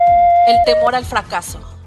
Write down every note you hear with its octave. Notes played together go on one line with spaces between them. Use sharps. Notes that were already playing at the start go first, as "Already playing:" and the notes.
Already playing: F5
D#5